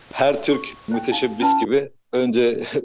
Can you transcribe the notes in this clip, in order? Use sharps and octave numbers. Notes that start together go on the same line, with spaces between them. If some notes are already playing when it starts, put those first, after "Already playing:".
C#6
C5 G5
D#4 F5
C#4 E4 F4 B4 G5 A5